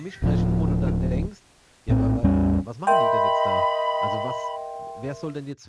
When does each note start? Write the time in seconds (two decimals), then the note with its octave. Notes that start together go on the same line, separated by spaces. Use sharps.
0.22 D1 A2 F3
1.88 A#1 A2 C4
2.23 A1 E2 G3 C#4
2.87 A#4 D#5 E5 G5 B5 C6